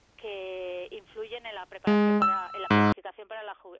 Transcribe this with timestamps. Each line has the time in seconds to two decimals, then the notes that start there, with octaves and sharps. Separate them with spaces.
1.87 G#3
2.22 E6
2.70 G#2